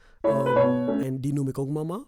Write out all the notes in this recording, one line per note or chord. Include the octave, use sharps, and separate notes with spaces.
A3 E4 C#5
B4
B2 C#5
A3 C#4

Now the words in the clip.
Ehm, en die noem ik ook mama.